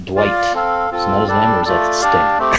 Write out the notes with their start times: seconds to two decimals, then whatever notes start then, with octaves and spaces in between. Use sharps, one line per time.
0.16 F4 D5 F5
0.53 C4 A4 F5
0.91 C4 F4 A4
1.28 G3 D4 A4 D5
1.65 A3 F4 A4 D5
2.01 D4 G4 D5 F5
2.38 A3 C4 G4